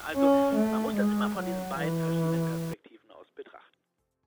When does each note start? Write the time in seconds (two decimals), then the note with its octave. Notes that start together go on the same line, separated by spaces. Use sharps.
0.16 C#4
0.56 A3
0.96 G#3
1.38 F#3
1.79 E3